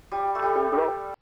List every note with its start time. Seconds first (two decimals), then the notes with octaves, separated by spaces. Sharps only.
0.12 G3
0.35 A3
0.42 G3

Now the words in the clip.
un blog